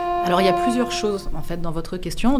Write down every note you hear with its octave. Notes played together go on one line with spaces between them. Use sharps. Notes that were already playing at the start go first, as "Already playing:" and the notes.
Already playing: F4
F4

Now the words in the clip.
Alors il y a plusieurs choses en fait dans votre question.